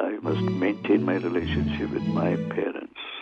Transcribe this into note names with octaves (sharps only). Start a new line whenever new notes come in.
A2 F#3 A3 B5 D6
B2 A3
C#6 E6
E2 D3 A3 A5 C#6
G#5 B5
G#2 E3 A3 G#5 B5
B4 D5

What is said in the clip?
I must maintain my relationship with my parents.